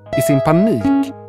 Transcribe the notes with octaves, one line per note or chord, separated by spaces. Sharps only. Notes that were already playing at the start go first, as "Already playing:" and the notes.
E5
C#4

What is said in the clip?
i sin panik